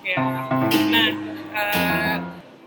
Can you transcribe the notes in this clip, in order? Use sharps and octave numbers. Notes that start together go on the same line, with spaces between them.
C3
C3
A2
G#2
F2
E2
F2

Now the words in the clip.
Ya. Nah, eh,